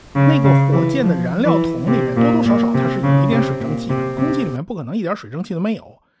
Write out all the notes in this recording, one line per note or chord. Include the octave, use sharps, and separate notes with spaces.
C#3
C#3
E3
F3
E3
C3
A#2
A#2
C3
C#3
C3
A#2
C3
C3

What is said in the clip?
那个火箭的燃料桶里面多多少少它是有一点水蒸气的，空气里面不可能一点水蒸气都没有。